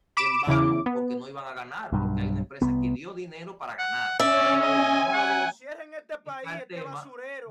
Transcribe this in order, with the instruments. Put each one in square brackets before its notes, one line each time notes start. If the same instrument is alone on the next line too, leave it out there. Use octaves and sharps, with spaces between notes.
[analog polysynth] B5 D6 D7 E7
E2 C#3 E4 D6
B3
[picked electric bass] B1 G2
C2 B3
[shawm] F#5
[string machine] C#4 [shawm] D5 [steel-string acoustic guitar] E5
[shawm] D#5 [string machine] G#5
[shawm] F#5